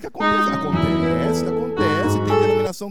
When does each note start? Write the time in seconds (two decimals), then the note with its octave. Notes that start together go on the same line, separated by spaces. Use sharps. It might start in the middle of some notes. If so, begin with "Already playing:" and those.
0.20 G#3 D#4
0.46 F#2
0.73 E2 E4
0.99 B3
1.25 A4
1.51 A4
1.77 G#2 F#4
2.04 G#2
2.30 G#4 A4